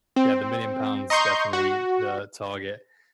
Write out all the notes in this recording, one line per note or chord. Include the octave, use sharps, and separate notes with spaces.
C4
D#5 A#5 C6 C#6 G6
F#4